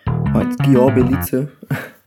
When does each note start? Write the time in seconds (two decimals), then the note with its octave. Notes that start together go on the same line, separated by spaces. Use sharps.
0.06 D#1
0.26 C#2
0.41 B3
0.60 C#3
0.75 A3
0.87 A2
1.00 F1
1.12 F2